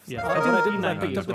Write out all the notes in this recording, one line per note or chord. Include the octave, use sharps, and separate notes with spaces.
F5
A#4
C#5
D#5
A#4